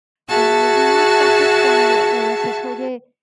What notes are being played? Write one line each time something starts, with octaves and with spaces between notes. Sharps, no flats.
F#4 G#4 E5 A5